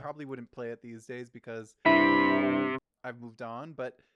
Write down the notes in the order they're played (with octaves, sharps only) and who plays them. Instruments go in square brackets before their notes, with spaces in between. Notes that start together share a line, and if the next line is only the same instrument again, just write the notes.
[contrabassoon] G2 [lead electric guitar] C3 [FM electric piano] E4 [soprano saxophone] B5